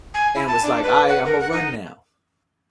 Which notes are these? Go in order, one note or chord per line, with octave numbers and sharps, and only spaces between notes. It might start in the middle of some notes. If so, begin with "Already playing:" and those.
G#5
E4
A5
D4
B4
F#5
A#4
F#5
D#4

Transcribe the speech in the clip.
and was like, all right, I'm going to run now.